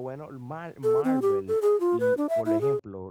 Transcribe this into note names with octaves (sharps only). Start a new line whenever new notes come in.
A4
C4
G4
A4
G#4
F4
B4
D4
E5
E4
G#4